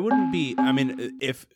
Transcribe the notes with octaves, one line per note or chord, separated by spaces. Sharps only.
C4
C4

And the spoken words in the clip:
wouldn't be. I mean, if